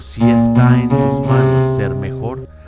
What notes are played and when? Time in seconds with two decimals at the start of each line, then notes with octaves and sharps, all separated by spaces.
0.21 A#2
0.56 B2
0.91 C#3
1.25 C3